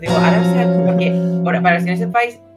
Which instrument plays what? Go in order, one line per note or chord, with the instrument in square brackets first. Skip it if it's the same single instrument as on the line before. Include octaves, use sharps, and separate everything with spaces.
[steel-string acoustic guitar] F3 F#3 C#4 D5 F5 A#5